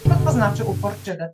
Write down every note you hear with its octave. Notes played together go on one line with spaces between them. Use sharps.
G2 B2 D3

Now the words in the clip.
Co to znaczy uporczywe?